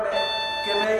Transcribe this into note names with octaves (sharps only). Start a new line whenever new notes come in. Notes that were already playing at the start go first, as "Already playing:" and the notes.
A5